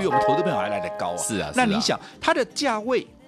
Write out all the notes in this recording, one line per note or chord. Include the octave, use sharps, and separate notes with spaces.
G#4 C5 D#5 G#5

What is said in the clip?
比我们投资朋友还来的高啊？是啊。那你想，它的价位、